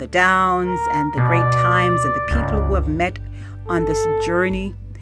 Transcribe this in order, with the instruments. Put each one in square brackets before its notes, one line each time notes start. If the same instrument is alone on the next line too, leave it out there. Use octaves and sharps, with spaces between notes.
[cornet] A#4
[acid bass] B2 [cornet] D5
[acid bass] C#2
[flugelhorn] A4